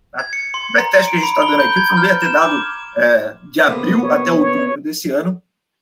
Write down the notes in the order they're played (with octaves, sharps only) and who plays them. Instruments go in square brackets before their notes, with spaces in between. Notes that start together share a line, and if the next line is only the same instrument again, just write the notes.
[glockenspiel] G#6
C#7
C6
A#5
D7
B5
G7
G6
G#6
F6
E7
D6
[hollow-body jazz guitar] C3 A#3 B3
[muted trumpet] C#5
C#5